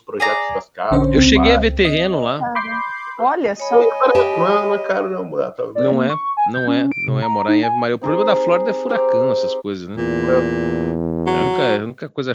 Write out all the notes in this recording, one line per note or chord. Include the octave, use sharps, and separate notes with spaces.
G#4 D5 A#5
A#1 D3 C#4 C5
C#2 C4
D#5
B5 C6 D6 G6 C7
C#5 D#5 G#5 B5
G4 E5 A5
D5
A#3
C#6
G#5
G6
C#4
D7
C3
A#5
D#4
G#5
C4 D#4 G4 G#4
C4 G4 A#5
E2 A#2
F#3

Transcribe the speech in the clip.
projetos das casas. Eu cheguei a ver terreno lá. Cara, olha só. É barato, não é, não é caro não morar pra Não é, não é, não é morar em Ave Maria. O problema da Flórida é furacão, essas coisas, né? É. é a única, a única coisa